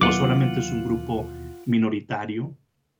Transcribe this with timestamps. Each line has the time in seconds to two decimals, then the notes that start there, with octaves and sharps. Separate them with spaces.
0.01 D#2 B2 E3 F#3 D4 F4 F#5 D6